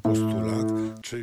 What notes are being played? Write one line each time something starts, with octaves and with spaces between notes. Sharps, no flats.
A2